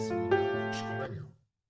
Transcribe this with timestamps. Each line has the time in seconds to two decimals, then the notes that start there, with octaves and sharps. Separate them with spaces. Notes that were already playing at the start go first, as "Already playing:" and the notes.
Already playing: A2 A4
0.10 F4
0.31 G4
0.53 A2